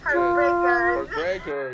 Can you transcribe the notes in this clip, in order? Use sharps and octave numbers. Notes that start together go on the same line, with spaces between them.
F4